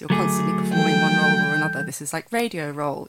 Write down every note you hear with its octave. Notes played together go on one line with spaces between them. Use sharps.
D3 F#3 A3 G#4 D6
E3 G3 A4 G5 G6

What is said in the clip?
You're constantly performing one role or another. This is like radio role.